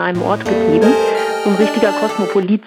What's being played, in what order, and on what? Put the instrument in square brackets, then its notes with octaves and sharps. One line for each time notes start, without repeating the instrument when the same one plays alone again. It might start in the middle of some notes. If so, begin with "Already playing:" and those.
[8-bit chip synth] A2
[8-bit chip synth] F2 [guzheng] G3 A3 [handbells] A#3
[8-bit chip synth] A#4 C5 D#5 [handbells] G#5 G#6
[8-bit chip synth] D#5 G5 F6
D4 D5 A5
[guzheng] G4 [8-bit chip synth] A4